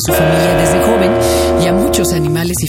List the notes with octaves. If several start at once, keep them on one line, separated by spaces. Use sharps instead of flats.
F#2 F4 D#5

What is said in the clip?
su familia desde joven y a muchos animales y